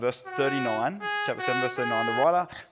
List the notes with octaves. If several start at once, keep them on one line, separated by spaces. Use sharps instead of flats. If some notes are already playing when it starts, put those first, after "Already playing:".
F#4
G#4
F#4
G#4